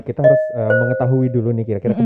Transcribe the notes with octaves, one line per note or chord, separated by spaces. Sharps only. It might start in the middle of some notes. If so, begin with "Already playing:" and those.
D#5
C5